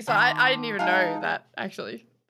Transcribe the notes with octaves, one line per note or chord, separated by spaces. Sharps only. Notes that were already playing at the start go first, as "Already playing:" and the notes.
D#3 A5 C6 D6
G#3 D#4 F5 A5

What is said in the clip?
So I, I didn't even know that actually.